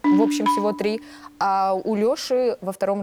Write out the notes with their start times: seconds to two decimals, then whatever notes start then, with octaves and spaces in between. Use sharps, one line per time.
0.04 D4
0.46 B5